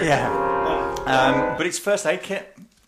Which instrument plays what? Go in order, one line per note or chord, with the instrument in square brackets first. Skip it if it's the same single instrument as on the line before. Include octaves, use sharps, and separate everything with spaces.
[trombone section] F2 C#3 F3 G4 A#4 C5
G#3 C4 D4 D#4 B4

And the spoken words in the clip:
Yeah. Um, but it's First Aid Kit